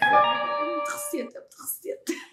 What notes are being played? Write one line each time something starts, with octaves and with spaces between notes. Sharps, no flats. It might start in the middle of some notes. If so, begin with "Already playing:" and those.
G#5
D5
A#5
D5